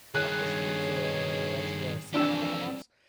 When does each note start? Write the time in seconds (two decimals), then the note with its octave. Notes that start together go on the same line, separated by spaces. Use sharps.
0.15 G2 D#3 G#4 C#5 F#6
2.14 F2 D#3 E3 D4 G4 E6 E7